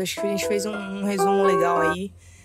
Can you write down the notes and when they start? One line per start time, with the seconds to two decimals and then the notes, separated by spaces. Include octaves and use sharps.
0.17 E4
0.42 B4
0.73 F5
1.18 G4
1.44 C#5
1.76 D#4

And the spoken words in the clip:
Acho que a gente fez um, um resumo legal aí